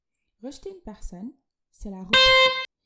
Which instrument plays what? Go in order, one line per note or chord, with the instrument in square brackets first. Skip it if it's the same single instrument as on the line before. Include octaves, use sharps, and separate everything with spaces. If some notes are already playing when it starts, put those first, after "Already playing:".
[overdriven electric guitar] C5